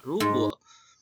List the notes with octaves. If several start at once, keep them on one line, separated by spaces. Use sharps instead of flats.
G#2